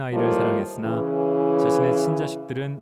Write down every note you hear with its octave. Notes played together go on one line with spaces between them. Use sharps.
A2 D#3 F3 G3 A#3
C#3 E3